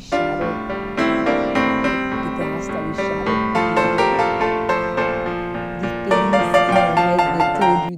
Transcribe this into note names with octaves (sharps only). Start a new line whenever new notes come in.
G3 D4 F4
A2
G3
A2 C4 E4
G3 A#3 D4
A2 C4
G3 C4
A2
G3
A2
G3
A2
F3 F4 A4
A4 C5
A#2
G4 A#4
A#2
F4 A4
A3 F4 A4
F3 A4 C5
A#2 A4 C5
F3
A#2
A#2
A3 A#4 D5
D5 F5
F3
D5 F5
A#2 G5
D5 F5
F3 F5 A5
F5 A5
D3
F5 A5
D3
G5 A#5